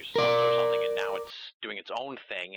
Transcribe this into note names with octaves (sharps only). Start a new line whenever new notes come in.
A#4 D5